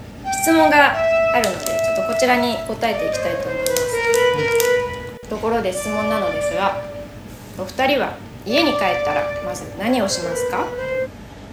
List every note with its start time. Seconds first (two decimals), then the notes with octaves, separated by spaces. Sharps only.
0.25 G5
0.93 E5
1.62 E5
2.90 D5
2.99 D#5
3.13 C5
3.22 C#5
3.45 C5
3.68 B4
3.91 A#4
4.13 B4
4.37 A#4
4.59 B4
5.74 D5
8.48 D5
9.86 C#5
10.09 C5
10.23 A#4
10.31 B4
10.54 B4
10.77 C5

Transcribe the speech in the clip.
質問があるのでちょっとこちらに答えていきたいと思います。すはい。ところで質問なのですがお二人は家に帰ったらまず何をしますか？